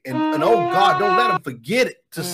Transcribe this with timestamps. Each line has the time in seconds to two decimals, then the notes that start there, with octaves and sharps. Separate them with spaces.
0.12 D#4
0.41 F4
0.70 F#4
1.00 F#4